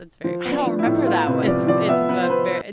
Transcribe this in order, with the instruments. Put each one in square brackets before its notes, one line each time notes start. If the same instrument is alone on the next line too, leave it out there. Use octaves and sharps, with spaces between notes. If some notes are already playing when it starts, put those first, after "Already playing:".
[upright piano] F3 C5
B3
D4
F3
E4
A2
B3 F4
C3 B4
F3 D5
F3 D5
B3 E5
B3 B4
C5
B3 B4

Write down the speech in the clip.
It's very. Funny. I don't remember that one. It's it's a very.